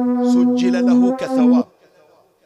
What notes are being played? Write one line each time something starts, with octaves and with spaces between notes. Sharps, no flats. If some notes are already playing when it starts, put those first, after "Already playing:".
Already playing: B3
C4
B3